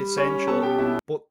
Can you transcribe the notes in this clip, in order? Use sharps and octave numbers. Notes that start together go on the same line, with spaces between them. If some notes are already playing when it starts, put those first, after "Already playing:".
Already playing: G3
C#4 C#5 C#6
B2 A4 A5
G4 G5
B2 E4 E5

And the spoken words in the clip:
essential. But